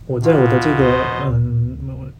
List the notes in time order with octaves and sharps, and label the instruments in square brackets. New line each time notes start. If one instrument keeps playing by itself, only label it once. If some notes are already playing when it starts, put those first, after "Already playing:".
[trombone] B2 [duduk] F4
[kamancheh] C5 D#5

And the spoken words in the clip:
我在我的这个嗯